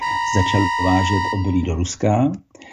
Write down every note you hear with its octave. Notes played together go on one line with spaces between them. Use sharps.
A#5 B5